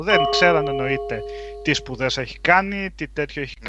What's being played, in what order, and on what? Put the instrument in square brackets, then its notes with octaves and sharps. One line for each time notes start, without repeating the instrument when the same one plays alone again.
[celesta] G#4 F5 C#6 F#7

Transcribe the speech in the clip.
Δεν ξέραν εννοείται τι σπουδές έχει κάνει, τι τέτοιο έχει Ναι.